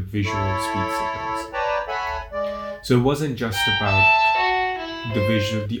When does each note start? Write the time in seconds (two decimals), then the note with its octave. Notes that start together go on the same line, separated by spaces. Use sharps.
0.25 E4 A4 C#5
1.53 B4 C#5 D5 G5 A5 A#5
1.88 A4 C#5 E5 F#5 G#5 B5
2.32 G#3 D5
3.53 G5 A#5
3.85 E5 A5
4.37 F#4
4.78 E4
5.12 C5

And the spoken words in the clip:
visual speed signals. So it wasn't just about the visual, the